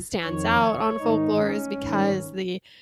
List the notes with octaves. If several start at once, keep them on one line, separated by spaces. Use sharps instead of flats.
F2 D#3 C#5
C#5
G#2 D#3 D#4
C#4
G#2 D#3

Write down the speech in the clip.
stands out on folklore is because the